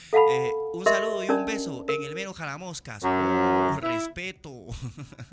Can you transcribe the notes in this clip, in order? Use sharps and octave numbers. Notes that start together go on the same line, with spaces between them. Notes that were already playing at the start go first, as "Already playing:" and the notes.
A4 F5 F#5 A5 B5
G4 A#4 D#5 E5 C6
C#4 D4 A#4 D5 A5
A#4
F#2
E4